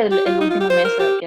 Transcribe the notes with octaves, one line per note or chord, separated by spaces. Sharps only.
G4
F4
D#4
F4
G4
C5
A#4
G4